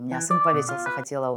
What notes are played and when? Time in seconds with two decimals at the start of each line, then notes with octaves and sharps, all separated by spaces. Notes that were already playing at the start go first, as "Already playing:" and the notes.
0.11 E3
0.31 D5
0.53 B2
0.69 F4
0.86 B4